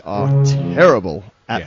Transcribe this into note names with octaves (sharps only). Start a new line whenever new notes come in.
C#3
F2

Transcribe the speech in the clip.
are terrible at Yeah.